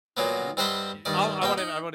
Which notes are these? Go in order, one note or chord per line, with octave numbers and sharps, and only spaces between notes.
A#2 F#3 A#3 B3
G2 C4 C5 D#5 F#5 B5
G2 D#3 D5
B2 A#3 G5
D#4